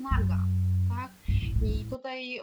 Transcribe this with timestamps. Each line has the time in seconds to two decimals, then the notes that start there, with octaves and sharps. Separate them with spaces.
0.11 F#2
1.28 G2
1.42 A2
1.55 A2
1.69 A2